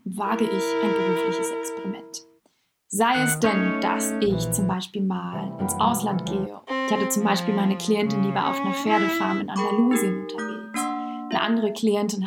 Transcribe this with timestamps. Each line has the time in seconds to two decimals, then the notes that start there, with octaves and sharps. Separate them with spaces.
0.24 E4 A#4
3.15 D#3 F#5
3.44 A3 C#4 D#4 C#5
4.25 A#1 E3
5.32 C3 E3 G3 A3
5.59 F#2 A#3 D4 F5 G5 B5
5.81 B2 G3 G#3 A#3
6.10 D3 E3 F3 A4
6.26 C#2
6.67 C4
7.18 F3
8.05 C#3
8.44 C#4
8.87 E4
9.56 G#4 A#4 G5 B5 C#6 D6
9.91 D#4 G4 A#4
10.38 A3 D#6 G6
10.74 A#3 D4 F#5 C6 E6
11.31 F4 E5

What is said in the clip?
wage ich ein berufliches Experiment. Sei es denn, dass ich zum Beispiel mal ins Ausland gehe. Ich hatte zum Beispiel mal eine Klientin, die war auf einer Pferdefarm in Andalusien unterwegs. Eine andere Klientin